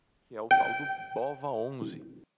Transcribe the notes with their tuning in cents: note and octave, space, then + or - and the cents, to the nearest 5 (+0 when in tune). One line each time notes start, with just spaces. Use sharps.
G5 -20